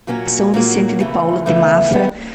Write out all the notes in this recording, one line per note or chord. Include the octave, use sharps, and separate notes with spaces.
A#2 F#3 A#3 C#4 F#4
A#2 F#3 A#3 C#4 F#4
E2 C#3 E3 A3
E2 C#3 E3 A3
D#3 G#3 B3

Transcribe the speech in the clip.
São Vicente de Paula de Mafra,